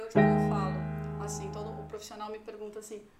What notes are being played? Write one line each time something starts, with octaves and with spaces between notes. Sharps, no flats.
D#2 G#3 E5 G5 A#6